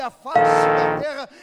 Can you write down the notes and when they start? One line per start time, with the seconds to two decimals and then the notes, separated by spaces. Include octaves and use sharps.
0.36 A#1 D#3 A4 F5